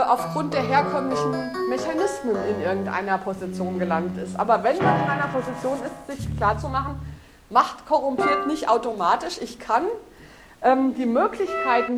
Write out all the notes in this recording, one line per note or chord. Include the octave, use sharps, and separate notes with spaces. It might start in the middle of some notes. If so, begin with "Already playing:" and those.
E3
A1
B1
D3
E4
F#4
G#2
C#4
G2
F#2
G#1 C#3 E3 G3 B4
D2 A2
G4 F5
D#4
A#4
G4 E5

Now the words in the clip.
aufgrund der herkömmlichen Mechanismen in irgendeiner Position gelandet ist. Aber wenn man in einer Position ist, sich klarzumachen, Macht korrumpiert nicht automatisch. Ich kann ähm, die Möglichkeiten,